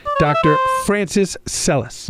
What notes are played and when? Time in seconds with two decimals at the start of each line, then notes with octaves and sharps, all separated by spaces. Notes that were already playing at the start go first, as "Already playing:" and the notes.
0.06 D5
0.15 C#5
0.25 A4
0.34 E5
0.43 C5